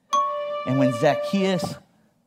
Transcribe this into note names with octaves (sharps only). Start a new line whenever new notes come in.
D5 C#6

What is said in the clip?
And when Zacchaeus